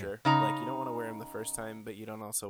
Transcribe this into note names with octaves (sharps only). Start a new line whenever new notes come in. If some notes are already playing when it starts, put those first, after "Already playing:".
C#3 D#4 A#5